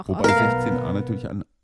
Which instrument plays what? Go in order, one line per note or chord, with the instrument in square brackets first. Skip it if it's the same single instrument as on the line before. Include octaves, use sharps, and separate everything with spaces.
[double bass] B1 B3 [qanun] A#4 F5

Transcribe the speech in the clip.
Wobei 16a natürlich ein,